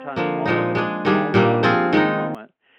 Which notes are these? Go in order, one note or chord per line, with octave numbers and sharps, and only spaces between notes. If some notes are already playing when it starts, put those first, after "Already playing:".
Already playing: C4
D3 F3 A#3
A#2 F3 G#3 D#4
G#3 D4 G#4
D#3 G3 D4 G#4
A#2 G3 A#3 D4
F3 C4 F4 G#4
D#3 G#3 D#4